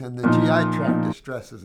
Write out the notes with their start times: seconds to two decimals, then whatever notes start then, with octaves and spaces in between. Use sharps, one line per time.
0.23 A#2 F3 D#4
0.87 A#2 F3 D#4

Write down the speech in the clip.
and the GI tract distresses